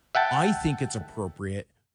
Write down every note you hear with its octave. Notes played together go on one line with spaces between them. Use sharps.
E5 F#5 G5 A5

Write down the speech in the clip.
I think it's appropriate